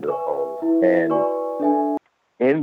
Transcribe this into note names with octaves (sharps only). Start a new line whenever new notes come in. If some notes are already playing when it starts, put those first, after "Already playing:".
B4 E5 G#5 C#6
E4 B4 E5
F#4 B4 D5 G#5 C#6
D4 A4 E5 G#5